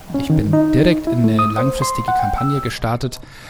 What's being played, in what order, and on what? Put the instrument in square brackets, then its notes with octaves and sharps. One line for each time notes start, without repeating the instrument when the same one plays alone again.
[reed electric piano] C#4
D#3
D#4
E4
A3
D#6
C5
C6
F#5
G5
E6